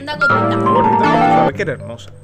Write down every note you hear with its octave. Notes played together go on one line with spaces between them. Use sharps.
F6
A2 G3 A#3 E6
C6
A#5
A5
A#5
E3 A#3 D4 A4 A5
F5
G5
G5